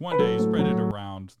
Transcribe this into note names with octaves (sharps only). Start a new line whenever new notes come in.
B4
F#3 A4
A2
F#3